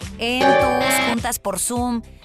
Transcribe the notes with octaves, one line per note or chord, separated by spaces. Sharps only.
C#5 D5 G5 G#5
C4 E4